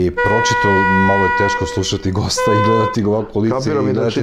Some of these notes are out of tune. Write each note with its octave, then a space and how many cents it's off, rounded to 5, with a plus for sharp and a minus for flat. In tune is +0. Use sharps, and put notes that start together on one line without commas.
B4 -30
B4 +45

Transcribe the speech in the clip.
pročitao, malo je teško slušati gosta i gledati ga ovako lice Kapiram i da gledati